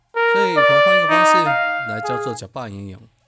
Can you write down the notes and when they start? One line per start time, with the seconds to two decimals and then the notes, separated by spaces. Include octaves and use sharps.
0.16 A#4
0.57 D5
1.09 D#4
1.47 F5
2.03 G#4